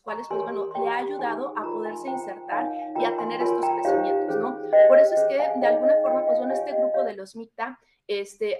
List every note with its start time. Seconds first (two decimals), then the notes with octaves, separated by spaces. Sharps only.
0.08 A#5 C#6
0.31 G4 A#4 C#5 G#5 C6
0.71 C6
0.75 G4 C#5 G5 A#5
1.19 D#4 G#4 C5 G#5 C6
1.63 F4 A#4 C#5 A#5 C#6
1.85 G#5 C6
2.07 C#4 F4 C5 G5 A#5
2.52 D#4 A#4 C#5 F5 G#5
2.95 F4 A#4 C#5 G5 A#5
3.18 G#5 C6
3.40 F4 A#4 C#5 G#5 C6
3.63 G5 A#5
3.85 D#4 G4 C5 C#5 F5
4.29 C#4 G#4 C5
4.73 G4 C5 D#5 G5
5.17 C#4 G#4 C5
5.39 F5 G#5
5.61 D#4 G#4 C#5 D#5 G5
5.83 D#5
6.06 C#4 F4 C5 D#5 G5
6.27 F5 G#5
6.50 G4 C#5 F5 G#5
6.72 D#5 G5
6.94 G4 C#5 F5